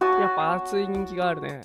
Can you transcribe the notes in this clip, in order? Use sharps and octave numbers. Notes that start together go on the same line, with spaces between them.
F#4 C#5 A5 D#6